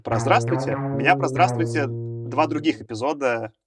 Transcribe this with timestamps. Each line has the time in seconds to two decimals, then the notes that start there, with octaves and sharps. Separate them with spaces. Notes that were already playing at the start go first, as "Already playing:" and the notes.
0.12 A#2
0.48 C3
0.59 C#3
0.71 C#3
1.18 C3
1.36 B2
1.54 A#2
2.61 A2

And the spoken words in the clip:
про «Здравствуйте». Меня про «Здравствуйте» два других эпизода